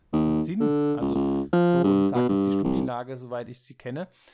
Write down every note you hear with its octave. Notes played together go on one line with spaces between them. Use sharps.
D#2
D3
C#2
C#2
F3
G2
B2
G2
C2